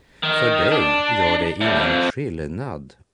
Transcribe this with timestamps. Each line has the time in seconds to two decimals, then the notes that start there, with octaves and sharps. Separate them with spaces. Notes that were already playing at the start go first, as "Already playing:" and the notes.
0.23 D#3
0.72 D4
1.61 A2 G3
1.79 F2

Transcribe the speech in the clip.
för dig gör det ingen skillnad